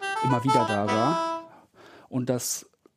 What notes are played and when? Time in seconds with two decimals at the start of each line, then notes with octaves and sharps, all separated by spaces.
0.02 G4
0.16 A4
0.30 B4
0.48 A4
0.59 E4
0.68 G4
0.87 G3 B3 E4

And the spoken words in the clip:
immer wieder da war und das